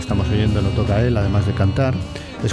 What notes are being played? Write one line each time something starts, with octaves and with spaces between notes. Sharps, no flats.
D#2 B2 F#3
F#2